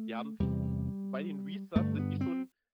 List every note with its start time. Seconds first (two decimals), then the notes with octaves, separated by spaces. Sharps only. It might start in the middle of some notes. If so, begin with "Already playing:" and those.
Already playing: A3
0.40 E2 C3 G3
1.76 G2 D3 A3
1.99 B3
2.21 C4